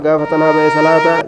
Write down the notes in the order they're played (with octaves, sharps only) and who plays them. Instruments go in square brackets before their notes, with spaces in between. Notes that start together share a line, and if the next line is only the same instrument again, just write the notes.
[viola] A#4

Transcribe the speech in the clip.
gaafa tanaa ba'e salaata